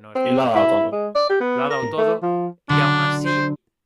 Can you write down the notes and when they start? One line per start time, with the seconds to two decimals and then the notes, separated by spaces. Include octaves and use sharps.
0.15 C4
0.55 E4
0.92 G#3
1.15 D5
1.29 G4
1.41 B3
1.70 A#4
1.98 A3
2.23 F3
2.69 D3 F#3 D4
3.25 C5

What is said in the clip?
no es Y lo ha dado todo. Lo ha dado Mm. todo. Y aún así,